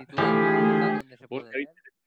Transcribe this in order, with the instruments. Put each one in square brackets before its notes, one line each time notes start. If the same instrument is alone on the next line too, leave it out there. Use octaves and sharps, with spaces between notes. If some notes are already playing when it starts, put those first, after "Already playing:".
[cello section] D3 A3 G#4 [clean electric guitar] E3 F3 [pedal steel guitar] G4